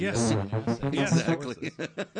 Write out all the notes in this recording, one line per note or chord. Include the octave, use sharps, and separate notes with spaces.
A#2
A2
G2
A2
A#2
C#3
C#3
E3
E3